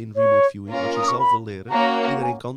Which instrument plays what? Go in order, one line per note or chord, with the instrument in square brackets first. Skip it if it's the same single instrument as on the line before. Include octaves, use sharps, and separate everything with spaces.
[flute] C#5
[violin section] A#3 C#4 F4 A#4
[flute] D#6
C#6
B5
[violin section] A#3 C#4 F#4 C#5 [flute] A#5
[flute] G#5